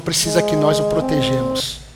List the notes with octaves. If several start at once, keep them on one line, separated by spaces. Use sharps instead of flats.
G#3
C4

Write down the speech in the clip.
precisa que nós o protejemos.